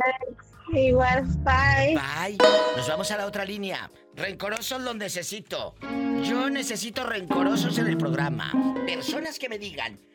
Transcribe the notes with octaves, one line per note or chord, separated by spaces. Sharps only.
G#2
D2
F3
D2
E2
B2
B4 D#5
A#3 C#4 C#5
C#4 G4 A#4 C5 D5 G#5
E3 F#3 G#3 B3 D#4
D#3 E3 A#3 E4
C4 D#5 G#5
B4 C5
D#4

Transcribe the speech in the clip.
Igual, bye. Bye. Nos vamos a la otra línea. Rencorosos los necesito. Yo necesito rencorosos en el programa. Personas que me digan,